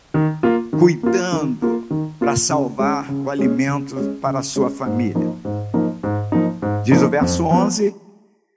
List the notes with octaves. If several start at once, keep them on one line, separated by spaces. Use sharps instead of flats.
D#3
A#3 F4
D#3
A#3 F4
D#3
A#3 F4
D#3
A#3 F4
C#3
G#3 C#4
C#3
G#3 C#4
C#3
G#3 C#4
C#3
G#3 C#4
G#2
F3 A#3 D#4
G#2
F3 A#3 D#4
G#2
F3 A#3 D#4
G#2
F3 A#3 D#4
F2
F3 B3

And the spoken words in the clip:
cuidando para salvar o alimento para a sua família. Diz o verso 11